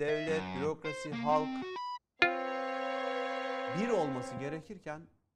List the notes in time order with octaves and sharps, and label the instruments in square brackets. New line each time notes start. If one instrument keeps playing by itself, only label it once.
[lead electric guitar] E5
F#2
C5
A#3
C4
F#4
B5
[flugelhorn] C4 [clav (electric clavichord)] F4 [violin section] B4 C#5 F5